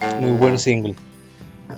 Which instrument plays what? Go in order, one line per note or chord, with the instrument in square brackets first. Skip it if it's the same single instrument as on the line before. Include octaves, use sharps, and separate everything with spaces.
[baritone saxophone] A2 [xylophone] F#5
[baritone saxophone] A2
G2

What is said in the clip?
muy buen single.